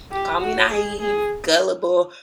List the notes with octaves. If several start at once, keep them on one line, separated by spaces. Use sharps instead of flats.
G4
F#4
G#4
G#4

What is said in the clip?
call me naive, gullible,